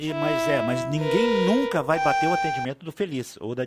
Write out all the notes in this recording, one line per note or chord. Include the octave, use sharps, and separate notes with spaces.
E4
A#4 B4
G5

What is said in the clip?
ni- e- mas é, mas ninguém nunca vai bater o atendimento do Feliz ou da